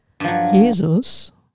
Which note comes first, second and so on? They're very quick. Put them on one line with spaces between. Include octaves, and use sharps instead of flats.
G2 F3 F#3